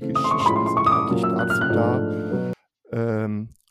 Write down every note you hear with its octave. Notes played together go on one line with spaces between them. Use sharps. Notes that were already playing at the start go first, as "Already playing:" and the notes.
Already playing: C#3 E3 A3 C4
D#6
C6
C#6
C6
A2 F3 G#3 C#4 B5
C6
C6
C#6
D#6
D6
A#2 F#3 A#3 C#4
E6
F#6
F6
F#6
G#2 F3 A3 D4
B2 F#3 B3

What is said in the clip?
Die Geschichten sind eigentlich dazu da, ähm,